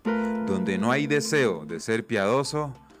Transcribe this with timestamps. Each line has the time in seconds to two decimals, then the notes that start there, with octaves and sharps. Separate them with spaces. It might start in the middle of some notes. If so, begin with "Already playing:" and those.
0.05 A3 F4 A#4 B4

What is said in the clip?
Donde no hay deseo de ser piadoso,